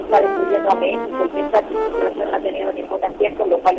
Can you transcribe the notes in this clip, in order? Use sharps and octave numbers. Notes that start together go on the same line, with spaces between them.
A4
G4
F4
E4
A#3
A#3
C4
D4
A4
A#4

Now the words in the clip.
está destruyendo a México y que esta administración no ha tenido ningún acierto, lo cual